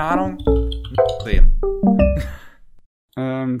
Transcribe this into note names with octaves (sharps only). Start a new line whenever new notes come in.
C#4 D4
A#1 C#4 A4
G#4 B4 C5 E5 F#5
G4
G3 A#3
G1 C2 F2 D5 D#7 E7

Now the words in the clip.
Ahnung. Sehen. Ähm,